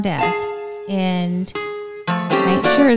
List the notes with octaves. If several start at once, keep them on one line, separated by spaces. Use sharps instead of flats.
G#4 F5 A5
G#4
F3 A3
G#3 A3 C4 C#4 D#4 G4
A3 A#3 F#4 D5